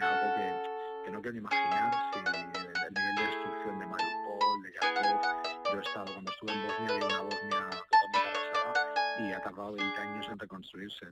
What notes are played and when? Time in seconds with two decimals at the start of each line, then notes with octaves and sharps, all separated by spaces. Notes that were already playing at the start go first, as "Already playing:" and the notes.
Already playing: C#4 F#4 A4 F#5
1.51 C#4 G#4 G#5
1.71 E5
1.92 C#5
2.13 D5
2.26 F#5
2.34 E5
2.54 E5
2.75 F#5
2.96 G#5
3.17 A3 E4 G#4
3.99 A5
4.41 B5
4.82 B3 E4 G#4 G#5
4.96 F#5
5.03 G#5
5.23 F#5
5.44 E5
5.65 D5
5.86 C#5
6.07 C#5
6.27 D5
6.48 A3 E4 A4 C#5
6.69 C#5
6.89 B4
7.01 D5
7.09 C#5
7.31 A5
7.51 D5
7.72 E5
7.93 A5
8.13 A3 D4 A4 B5
8.35 C#5
8.54 D5
8.75 F#5
8.96 G#5
9.78 D4 G#4